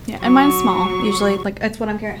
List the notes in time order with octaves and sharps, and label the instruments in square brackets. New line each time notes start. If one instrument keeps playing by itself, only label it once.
[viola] F#3 C#6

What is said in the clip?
yeah, and mine's small. Usually, like that's what I'm carrying.